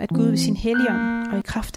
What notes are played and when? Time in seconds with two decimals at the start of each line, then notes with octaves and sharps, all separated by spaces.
0.11 E3 C4
0.74 A#3 F#6 G6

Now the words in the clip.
at Gud ved sin helligånd og i kraft